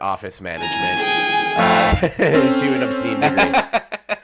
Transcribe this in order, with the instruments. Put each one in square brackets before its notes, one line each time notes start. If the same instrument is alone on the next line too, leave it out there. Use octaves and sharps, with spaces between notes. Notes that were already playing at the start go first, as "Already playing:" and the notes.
[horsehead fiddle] G#5 [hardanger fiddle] A#5
[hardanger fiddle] G#4 G5
[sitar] F2 A2 [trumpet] A3 [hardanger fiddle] D#4 F5
[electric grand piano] C4 C#4 A4 C5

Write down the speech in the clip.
office management uh, to an obscene degree.